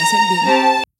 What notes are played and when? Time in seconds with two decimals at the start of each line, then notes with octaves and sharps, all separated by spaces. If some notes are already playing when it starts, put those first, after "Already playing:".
Already playing: A#5
0.44 C4 G4 A5